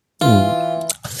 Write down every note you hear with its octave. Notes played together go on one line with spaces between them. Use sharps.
E3 F4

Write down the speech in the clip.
Mhm.